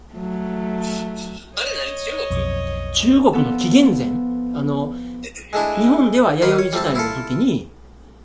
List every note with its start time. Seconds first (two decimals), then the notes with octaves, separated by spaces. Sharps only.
0.14 F#3 A3
1.57 C#5 D#5
2.30 B1 F2
3.33 F3 B3 A4
5.53 G#3 A3 D4 E4
6.42 D#3 A#3 B5 C6
6.59 C#5
6.73 G3 A3 C4 A5
6.95 E4 F4 A4